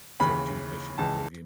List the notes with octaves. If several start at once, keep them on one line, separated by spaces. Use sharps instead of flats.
D#2 C#3 E3 B5
C#2 C#3 E3 A5